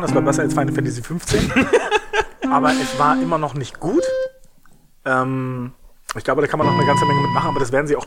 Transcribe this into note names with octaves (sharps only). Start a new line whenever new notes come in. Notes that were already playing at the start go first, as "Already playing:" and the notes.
C3 D#3
C4
C5
A#2 C#3 F3 B5